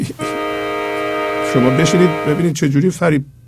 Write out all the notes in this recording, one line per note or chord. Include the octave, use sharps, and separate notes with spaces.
G#2 A#3 D#4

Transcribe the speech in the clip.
شما بشینید ببینید چجوری فریب